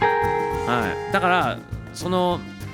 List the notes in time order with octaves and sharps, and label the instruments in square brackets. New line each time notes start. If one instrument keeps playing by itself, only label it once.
[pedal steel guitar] G#4 A#4 G5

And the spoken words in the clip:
はい。だからその